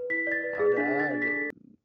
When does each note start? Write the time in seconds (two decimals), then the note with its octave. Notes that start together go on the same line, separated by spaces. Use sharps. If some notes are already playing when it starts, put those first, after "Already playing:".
Already playing: B4
0.10 E4 B6
0.27 D5 A6
0.44 B4
0.55 G#4 A6
0.77 D4 B6
0.94 D4
1.00 A6
1.11 D5
1.22 B6
1.27 A4